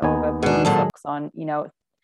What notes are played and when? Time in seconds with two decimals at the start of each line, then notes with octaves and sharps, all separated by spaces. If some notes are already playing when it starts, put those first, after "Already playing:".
0.02 D#2 B3 D#4 G#5
0.43 B2 D#3 G#3 D4 G#4
0.65 F2 A#2 D3 F#3 A4